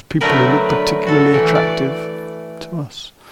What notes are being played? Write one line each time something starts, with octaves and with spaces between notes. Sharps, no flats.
D3 F#3 A3 A#4 B4 G5
B4
F#4 A4
E3 A3
D5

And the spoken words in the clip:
people who look particularly attractive to us,